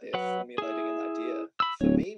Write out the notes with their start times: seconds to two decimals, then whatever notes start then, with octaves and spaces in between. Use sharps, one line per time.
0.14 F#3 B4 F#5
0.58 E4 G#4
1.60 B5 E6
1.81 D1 C#5